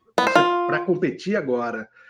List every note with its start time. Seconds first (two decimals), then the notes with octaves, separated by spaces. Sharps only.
0.18 B3
0.27 C5
0.35 F4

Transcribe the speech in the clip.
você, para competir agora,